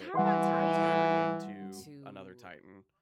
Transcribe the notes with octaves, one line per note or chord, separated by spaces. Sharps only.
E3 G3 F#5 C6